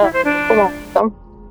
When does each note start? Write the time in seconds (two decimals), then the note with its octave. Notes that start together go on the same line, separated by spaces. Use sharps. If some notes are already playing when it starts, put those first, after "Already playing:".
0.01 E4
0.13 C5
0.25 D4